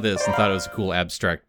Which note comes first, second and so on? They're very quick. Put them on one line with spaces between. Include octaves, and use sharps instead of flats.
D5 C5 A#5 B5 F5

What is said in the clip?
this and thought it was a cool abstract